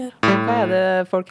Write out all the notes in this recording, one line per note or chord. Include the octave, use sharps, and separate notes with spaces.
A2
G3
A2